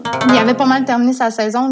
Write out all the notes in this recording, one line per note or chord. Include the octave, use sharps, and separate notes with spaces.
A#3
C3
A3
G#3
F3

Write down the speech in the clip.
il avait pas mal terminé sa saison.